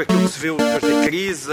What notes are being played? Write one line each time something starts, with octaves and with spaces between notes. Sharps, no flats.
F#3 A3
A#3 D4
A#3 D4